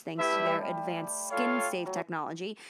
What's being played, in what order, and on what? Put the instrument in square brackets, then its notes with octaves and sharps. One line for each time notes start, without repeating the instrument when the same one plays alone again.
[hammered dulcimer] A3 [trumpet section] E4 G4 B4 E5
[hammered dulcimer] G3
G3
[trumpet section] F4 A4 C#5 F5
[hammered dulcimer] F#3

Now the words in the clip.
thanks to their advanced skin safe technology.